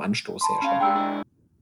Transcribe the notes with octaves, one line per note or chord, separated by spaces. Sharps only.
A5 B5 C6
C#4 F5
G3 G#3 D4 G5 A#5 E6
G#3 D4 E4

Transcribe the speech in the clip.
Anstoß her schon.